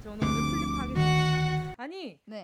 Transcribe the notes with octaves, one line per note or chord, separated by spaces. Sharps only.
D2 G2 D3 F3 C4 D6
D#3 F#4 F#5